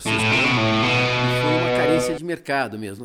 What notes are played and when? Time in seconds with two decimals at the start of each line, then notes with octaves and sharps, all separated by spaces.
0.06 A2
0.18 A2
0.32 C3
0.45 B2
0.57 A2
0.83 B2